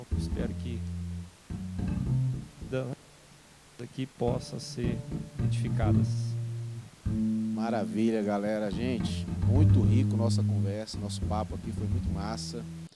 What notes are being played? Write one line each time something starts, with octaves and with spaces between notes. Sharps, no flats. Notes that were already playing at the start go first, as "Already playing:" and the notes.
E2
E2
F2
F#2
D#3
D3
C#3
C3
D3
D3
D3
D3
D3
A#2
B2
A2
A#2
A2
F#2
F2
F2
G2
G2
G2
G#2
G2
F2
F2
F#2
G2
F#2
E2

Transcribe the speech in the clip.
Espero que a sua vida, as nossas vidas aqui possam ser edificadas. Maravilha, galera. Gente, muito rico nossa conversa, nosso papo aqui foi muito massa.